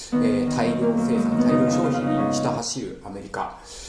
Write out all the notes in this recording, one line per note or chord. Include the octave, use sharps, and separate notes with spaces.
D#3 B3
D#3
D#3
F#2
F#2 A#3
F#2
F#2 G#3
D#3
B3
C#3 D#4
F4
F2
D#4
C#3 F4
F4
C#3
D#4
G#2 C#4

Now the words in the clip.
えー、大量生産、大量消費に下走るアメリカ。